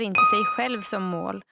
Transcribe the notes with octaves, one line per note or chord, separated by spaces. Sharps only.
D#6 D#7